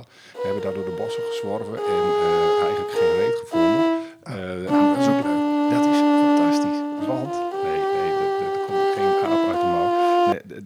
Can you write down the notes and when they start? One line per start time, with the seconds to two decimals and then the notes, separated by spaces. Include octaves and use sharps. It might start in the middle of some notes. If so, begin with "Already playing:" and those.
0.37 B4
0.65 A#4
1.81 G#4
2.95 A#4
3.53 E4
4.69 D4
4.97 C#4
5.26 D4
6.99 D#4
7.28 F4
7.56 G4
8.71 G4
9.00 G4
9.28 E4
9.57 F4